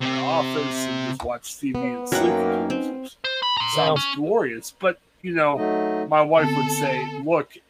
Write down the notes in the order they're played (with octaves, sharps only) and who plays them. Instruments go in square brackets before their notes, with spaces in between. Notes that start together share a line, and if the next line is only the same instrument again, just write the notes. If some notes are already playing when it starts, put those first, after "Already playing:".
[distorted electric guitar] C3 C4
[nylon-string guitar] B3
[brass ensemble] F#2 A#3 [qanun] F#3 F#5 [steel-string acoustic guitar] C#4 D#4 G5
[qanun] C4
[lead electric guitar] C5
B5
A#5 C6
C#4
[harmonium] F#3 A3 D#4 D#5
[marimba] D3 B3 C4 [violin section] A4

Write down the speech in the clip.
in the office and just watch TV and sleep for two weeks, which sounds wow. glorious. But, you know, my wife would say, look,